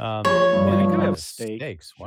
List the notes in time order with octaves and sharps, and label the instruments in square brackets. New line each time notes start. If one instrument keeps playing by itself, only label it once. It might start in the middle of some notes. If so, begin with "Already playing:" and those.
[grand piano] F3 [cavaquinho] C#5
[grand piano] G2
F3